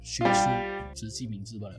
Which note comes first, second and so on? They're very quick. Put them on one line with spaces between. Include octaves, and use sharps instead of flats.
F4 G3 G4